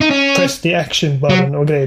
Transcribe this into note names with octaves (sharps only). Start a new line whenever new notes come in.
D#4
C#4
F#3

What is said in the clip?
press the action button och grejer.